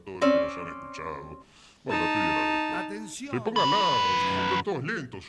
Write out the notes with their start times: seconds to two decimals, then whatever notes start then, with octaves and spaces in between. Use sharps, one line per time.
0.21 C4 C#4 D5
1.89 D#4 A5
3.56 F#2 B4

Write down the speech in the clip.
todos los que nos han escuchado. Bueno, la pedí la hago después. Atención. Sí, póngala, si están todos lentos